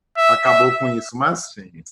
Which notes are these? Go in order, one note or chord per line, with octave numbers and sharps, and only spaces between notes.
E5
E5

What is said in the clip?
acabou com isso, mas Sim.